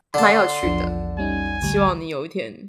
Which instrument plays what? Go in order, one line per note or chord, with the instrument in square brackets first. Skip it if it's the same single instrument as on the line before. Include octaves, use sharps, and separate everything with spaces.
[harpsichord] D3 A5 [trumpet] C6
[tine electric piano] A#1 E2 [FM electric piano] F3 D4
[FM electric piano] G3 C#4 D#4 [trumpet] G#5
[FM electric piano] A1 D2 G3